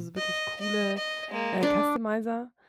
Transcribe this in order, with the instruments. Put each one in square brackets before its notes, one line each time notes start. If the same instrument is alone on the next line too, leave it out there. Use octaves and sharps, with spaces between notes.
[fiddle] D#5
D#5
D#5
G#3 A#3
[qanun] D4 [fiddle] D5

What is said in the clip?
Mhm. so wirklich coole äh, Customizer.